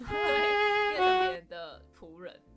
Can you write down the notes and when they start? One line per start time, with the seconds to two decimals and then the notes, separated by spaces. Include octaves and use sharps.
0.11 G#4
0.98 F#4